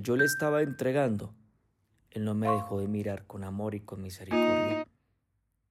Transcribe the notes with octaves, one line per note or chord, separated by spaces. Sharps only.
G6
F5 C6 C#6
A#3 D#4 F4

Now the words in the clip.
yo le estaba entregando, él no me dejó de mirar con amor y con misericordia.